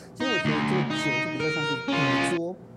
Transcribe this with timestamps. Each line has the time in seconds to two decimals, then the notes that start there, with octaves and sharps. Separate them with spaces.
0.20 D#4
0.45 D2
0.91 D#4
1.40 A#4
1.88 C#4 F4